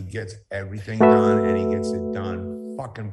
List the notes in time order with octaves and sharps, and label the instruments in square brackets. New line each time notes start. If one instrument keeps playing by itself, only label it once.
[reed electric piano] A3 F#4 A4 B4 E5 E6